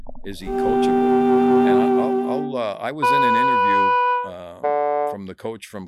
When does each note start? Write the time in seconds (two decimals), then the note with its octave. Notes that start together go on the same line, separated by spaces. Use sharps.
0.46 B3 G4
3.03 B4
4.64 D3